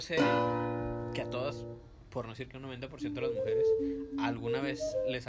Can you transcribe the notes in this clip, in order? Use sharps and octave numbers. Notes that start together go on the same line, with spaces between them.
A#2 D4 B4
D4
A#4
C5
A4
C#4
C#4
A#4
D4
D#5
C5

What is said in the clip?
sé que a todas, por no decir que un 90% de las mujeres, alguna vez les